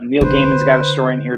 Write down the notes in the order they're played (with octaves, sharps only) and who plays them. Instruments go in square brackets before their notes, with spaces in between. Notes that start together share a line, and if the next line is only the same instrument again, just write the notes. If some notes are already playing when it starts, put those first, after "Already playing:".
[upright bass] D3 [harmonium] B4 C5